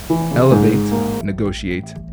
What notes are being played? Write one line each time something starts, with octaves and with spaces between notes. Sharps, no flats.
E3
C#3
G#2
G#2
A#3